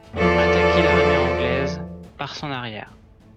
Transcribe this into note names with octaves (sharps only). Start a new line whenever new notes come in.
E2 F3 A4 D5